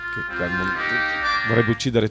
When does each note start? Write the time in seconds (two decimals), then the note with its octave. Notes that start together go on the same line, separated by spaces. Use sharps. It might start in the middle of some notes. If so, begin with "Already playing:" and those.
Already playing: F4
0.27 G3 C4 F4
0.74 A#3 D#4 G4
1.21 A#3 D4 G4 D5 D6